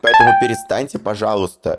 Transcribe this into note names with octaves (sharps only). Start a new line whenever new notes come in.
G#6
A5
G#5
G5